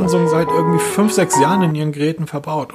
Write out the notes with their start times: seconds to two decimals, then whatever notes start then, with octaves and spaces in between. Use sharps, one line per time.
0.04 A#4 B5
0.26 B5
0.48 G#4 B5
0.90 F#4
1.33 A#5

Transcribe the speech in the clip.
Samsung seit irgendwie fünf, sechs Jahren in ihren Geräten verbaut.